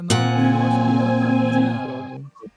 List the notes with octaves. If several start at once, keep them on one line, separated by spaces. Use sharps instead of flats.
A#2 C4 F#5 G#5